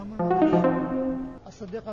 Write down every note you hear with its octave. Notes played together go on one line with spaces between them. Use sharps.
F3
F#4
D#4
F3
C4